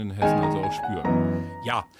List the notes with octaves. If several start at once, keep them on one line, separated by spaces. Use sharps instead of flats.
D#3 G#3 D#4 G#5
A#5
G#5
G#5
F#5
F#2 E3 B3 D#4 A#5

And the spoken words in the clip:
in Hessen also auch spüren. Ja,